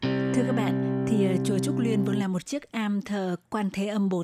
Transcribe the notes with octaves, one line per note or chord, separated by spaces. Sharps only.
C3 G3